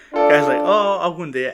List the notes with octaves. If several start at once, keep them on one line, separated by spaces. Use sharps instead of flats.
D4 F4 A4 D5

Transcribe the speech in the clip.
guy's like, oh, I'll go and do it.